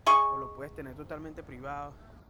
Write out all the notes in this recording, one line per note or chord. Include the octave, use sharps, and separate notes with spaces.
G#4 D#5 C#6